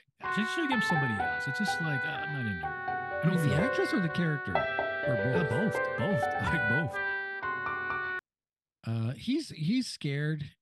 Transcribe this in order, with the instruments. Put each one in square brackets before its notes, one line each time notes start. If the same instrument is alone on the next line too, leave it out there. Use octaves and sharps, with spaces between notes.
[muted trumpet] F#4 [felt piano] C6
[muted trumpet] A4 [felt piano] A5
[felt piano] A5
G5
[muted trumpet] B4 [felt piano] F#5
[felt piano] G5
[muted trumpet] G4
[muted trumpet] F#4 [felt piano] G5
[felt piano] F#5
D5
B4
D5
[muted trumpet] F#4 [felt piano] C5
[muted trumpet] F#4
[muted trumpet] G4 [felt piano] E5
[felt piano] E5
D5
B4
A4
B4
C5
[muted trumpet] A4 [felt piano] D5
[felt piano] D5
F#5
G5
[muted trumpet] B4 [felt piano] B5
[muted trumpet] G4
[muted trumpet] F#4 [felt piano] C6
[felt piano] D6
D6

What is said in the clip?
I should give given somebody else. It's just like I- I'm not into her. I I don't mean the feel actress or the character? Or both? Uh, both. Both. Like Yeah. both. Uh, he's he's scared.